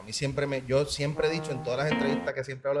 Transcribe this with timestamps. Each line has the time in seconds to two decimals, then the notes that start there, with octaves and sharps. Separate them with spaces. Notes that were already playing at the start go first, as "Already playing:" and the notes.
1.14 D#3
1.91 F2 A#3 C4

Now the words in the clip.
A mí siempre me, yo siempre he dicho en todas las entrevistas que siempre hablo